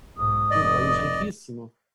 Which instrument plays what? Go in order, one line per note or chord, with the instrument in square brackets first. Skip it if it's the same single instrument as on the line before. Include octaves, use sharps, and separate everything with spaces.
[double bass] B1 G#2 [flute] D#6
[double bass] F1 [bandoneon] D5 D#5